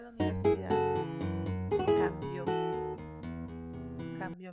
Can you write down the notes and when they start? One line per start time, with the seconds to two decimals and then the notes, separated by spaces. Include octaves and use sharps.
0.20 F#2 D#4 F#4
0.44 F#2 E4 G#4
0.70 C#3 F#4 A4
0.95 E3
1.21 F#2
1.46 F#2
1.71 D#2 G#4
1.79 F#4
1.87 E4 G#4
1.96 D#2
2.22 C#3
2.47 E3 F#4 A4
2.73 D#2
2.98 D#2
3.23 E2
3.48 E2
3.73 C3
3.99 E3